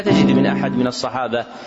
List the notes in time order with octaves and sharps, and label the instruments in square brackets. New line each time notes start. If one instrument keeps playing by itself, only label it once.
[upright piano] C#3 G3 A3 B3 E4